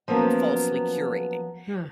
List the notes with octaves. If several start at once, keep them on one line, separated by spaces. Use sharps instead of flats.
F3 F#3 A#3 B3 C#4